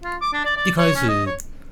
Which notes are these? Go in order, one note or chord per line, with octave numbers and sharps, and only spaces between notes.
F4
D6
D4
D5
D5
C#5
C#4
D#5
C#5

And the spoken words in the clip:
一开始